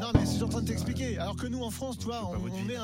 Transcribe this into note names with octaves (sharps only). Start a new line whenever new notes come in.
E2 B2 G#3 D4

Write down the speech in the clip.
Non, mais je suis en train de t'expliquer. Alors que nous, en France, tu vois, on, est là.